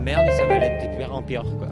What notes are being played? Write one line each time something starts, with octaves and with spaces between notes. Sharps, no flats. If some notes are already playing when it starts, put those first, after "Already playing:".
E5
C5
C5
G4
D#5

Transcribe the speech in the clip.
merde et ça va l'être de pire en pire quoi.